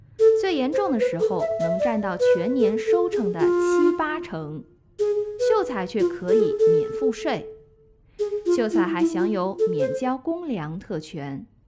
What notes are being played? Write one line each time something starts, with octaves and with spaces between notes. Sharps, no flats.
A4
C5
B4
A4
E5
E5
D5
B4
A4
A4
G#4
F4
G#4
B4
F4
A4
G#4
A4
G#4
F4
E4
E4
F4
A4
C5